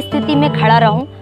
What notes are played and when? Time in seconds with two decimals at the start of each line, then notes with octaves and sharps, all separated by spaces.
0.12 A3
0.22 G#3
0.33 D#3
0.43 E3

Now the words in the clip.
स्थिति में खड़ा रहूँ